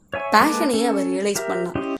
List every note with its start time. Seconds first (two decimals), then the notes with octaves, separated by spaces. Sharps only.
0.14 C#5 E5 G#5 C#6
0.40 G#3 A#3 A4 B4 D6
0.74 C#4 A4
1.36 G4 A#4 E5
1.75 C#4 E4 G4 D#5 C6